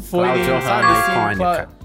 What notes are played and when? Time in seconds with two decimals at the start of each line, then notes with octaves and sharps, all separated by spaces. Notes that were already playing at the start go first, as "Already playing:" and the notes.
0.24 A#3 F#4 G4 C5
0.82 F4 F5 C#6 D6 G#6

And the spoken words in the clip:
foi Cláudia nem. Sabe, Hanna, assim, icônica. Cla-